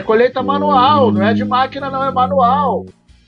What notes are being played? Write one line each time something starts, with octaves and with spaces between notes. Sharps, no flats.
G2
G#2
F#1
F#2